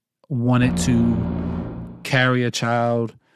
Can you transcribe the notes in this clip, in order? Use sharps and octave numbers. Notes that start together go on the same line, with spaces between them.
E1 A#1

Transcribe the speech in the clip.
wanted to carry a child